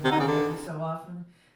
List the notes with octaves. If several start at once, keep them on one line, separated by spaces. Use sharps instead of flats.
C3
D#4
C#3
D3